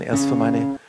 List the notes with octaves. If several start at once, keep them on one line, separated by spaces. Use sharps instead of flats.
C#3